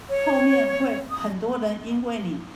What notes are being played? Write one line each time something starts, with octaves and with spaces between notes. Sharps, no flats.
C#5
D#6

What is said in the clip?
后面会很多人因为你